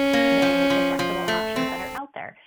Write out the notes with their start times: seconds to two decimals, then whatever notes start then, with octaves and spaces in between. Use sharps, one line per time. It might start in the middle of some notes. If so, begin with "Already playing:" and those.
Already playing: C#4
0.13 A#3
0.42 F3
0.70 F3
0.99 F3
1.28 A3
1.56 C4